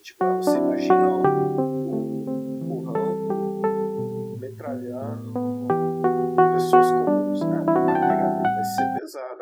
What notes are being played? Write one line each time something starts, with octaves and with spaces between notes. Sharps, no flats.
F#3 F#4
D4
C4 E4
F#3 F#4
D3 G4
C4
A3
C4
E3
G3 A4
G3 G4
G3 A4
B2
A2
B3
A2
B3
E3 G4
B3 F#4
E3 F#4
B3 F#4
G3 D4
E3 E4
E4
C4 F#4
A5
G5
F#5
G3 E5
A2 F#5
C4 G5